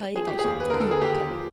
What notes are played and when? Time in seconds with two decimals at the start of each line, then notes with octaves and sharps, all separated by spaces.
0.15 F3 G#4
0.27 G4
0.39 G#4
0.44 D#2
0.60 B4
0.70 D3 A#4
0.80 A4
0.91 G#4
1.01 D#2 G4
1.30 F3